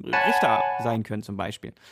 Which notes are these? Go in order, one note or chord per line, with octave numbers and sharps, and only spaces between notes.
C#5 F#5 G#5 A5 B5